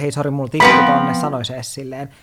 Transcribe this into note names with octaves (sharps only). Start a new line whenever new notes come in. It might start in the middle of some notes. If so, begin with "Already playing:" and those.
F3 B3 C4 B5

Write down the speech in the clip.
hei, sori, mulla tippu tonne, sanoisi edes silleen.